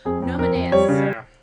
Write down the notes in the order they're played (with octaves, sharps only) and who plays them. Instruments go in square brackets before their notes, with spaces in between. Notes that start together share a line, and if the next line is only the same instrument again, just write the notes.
[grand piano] F2 G#4
F2
F2 A#4
F2
G3 C#5
C#3